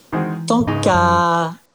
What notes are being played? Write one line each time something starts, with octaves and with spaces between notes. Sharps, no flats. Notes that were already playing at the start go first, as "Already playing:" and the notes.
D#3 E3 G#3 C4 F#4
A2
C#2 G#2 C#3 G#3 D#4
F#2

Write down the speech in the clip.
Tant qu'à